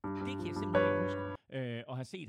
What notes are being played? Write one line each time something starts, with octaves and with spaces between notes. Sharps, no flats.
G2
G2
F3
G2
G2 B4 C#5